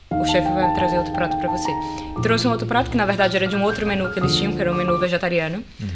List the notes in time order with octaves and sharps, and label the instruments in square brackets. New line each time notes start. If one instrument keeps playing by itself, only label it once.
[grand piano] D#2 D#3 F5
A5
G5
A5
A5
A5
G5
G5
A5
A#5
A#1 A2 F3 D6
F6
F6
G6
G6
G6
F6
D2 D3 F3 D#6
D6
D6